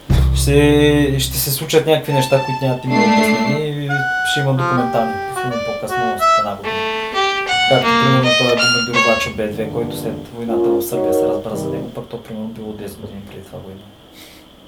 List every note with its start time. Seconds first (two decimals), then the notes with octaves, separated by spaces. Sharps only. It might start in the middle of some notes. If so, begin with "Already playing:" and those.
0.10 C2 E3
2.09 A5
2.91 G#3 A3 D4 C7
3.90 F#5
4.55 F3
4.77 G4
5.36 F#4
5.51 D5
5.90 F#4
6.21 E5
6.63 A3
7.14 G4
7.47 F#5
7.83 A#3
8.24 D#5
8.58 F6
8.93 C#5
9.51 E2 G2 A#2 D3
10.48 A#3 C#4 F4
10.92 D#4 F#4 A#4 C#5
11.53 C3 D#3 G3